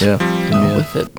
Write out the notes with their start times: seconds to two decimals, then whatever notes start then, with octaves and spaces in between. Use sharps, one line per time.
0.20 F3 G3 C4
0.52 E5 D#6